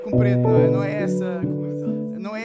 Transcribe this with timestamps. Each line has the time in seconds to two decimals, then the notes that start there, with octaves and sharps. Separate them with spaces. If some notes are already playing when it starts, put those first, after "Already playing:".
Already playing: B4
0.13 B2
0.45 A4
0.56 D3 B4
0.99 F#3
1.42 D3
1.86 A3